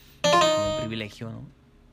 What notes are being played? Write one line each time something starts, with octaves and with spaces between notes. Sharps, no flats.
D4
F4
D#4